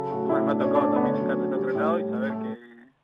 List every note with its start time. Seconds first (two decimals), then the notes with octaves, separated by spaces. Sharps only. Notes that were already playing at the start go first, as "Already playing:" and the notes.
Already playing: C#3 F#3 A4
0.11 A2 F#4
0.29 A2 E4
0.48 B2 D4
0.62 A3 C#4
0.75 D4
0.84 A3 C#4
0.96 B3
1.02 D3 C#4
1.21 F#3
1.39 F#3
1.57 G3
1.75 A2
1.92 A2
2.12 A3
2.30 A3